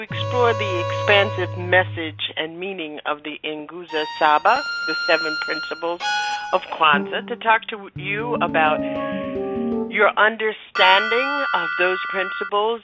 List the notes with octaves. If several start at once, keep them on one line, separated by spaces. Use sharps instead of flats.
G#2 B4 C#5
A#5
F6
G#5 F#6
G3
D3
D4
A3
C#4
D#5
C#4
C#5
G3
C4
G4
A#3
A4
D6 F6 F#6 B6